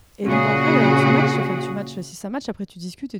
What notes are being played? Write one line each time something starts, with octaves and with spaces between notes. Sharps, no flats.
A#2 C#3 F#4 G#4